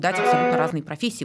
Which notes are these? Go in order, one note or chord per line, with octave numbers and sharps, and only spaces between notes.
F#3
G#3
B3